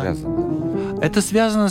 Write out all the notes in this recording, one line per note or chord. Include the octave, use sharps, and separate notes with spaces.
D#3
G1 E3 E4
F2 F3 F4
D#3 D#4
C3 E3 E4
G#1 G3 G4
G#1
G#3 G#4
G#1
G#1